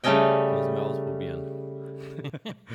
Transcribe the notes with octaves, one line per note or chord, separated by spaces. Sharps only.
C#3 G3 A3 C#4 D#5 G5